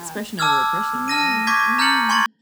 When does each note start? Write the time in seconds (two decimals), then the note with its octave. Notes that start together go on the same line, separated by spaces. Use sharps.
0.39 A5 D6 E6 F6 G#6
1.08 A5 F6 A#6 D#7
1.47 C#6 D6 G6 G#6 B6
1.78 A#5 F6 G6 A6 C#7 F#7
2.09 G#5 C6 C#6 G#6 A6 F#7